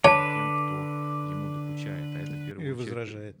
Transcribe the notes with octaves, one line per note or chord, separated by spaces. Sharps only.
D3 B4 C#5 A5 D6